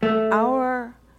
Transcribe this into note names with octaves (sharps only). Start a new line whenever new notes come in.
A3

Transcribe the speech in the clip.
our